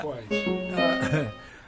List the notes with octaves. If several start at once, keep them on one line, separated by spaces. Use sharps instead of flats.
G#3 C#5
F#3
C4 D#5